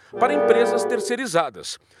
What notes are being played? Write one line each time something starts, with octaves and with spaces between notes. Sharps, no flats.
A#2 G3 B3 G#4
A4
A#4
A4
G#4
G4
F#4
G4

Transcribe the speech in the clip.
para empresas terceirizadas.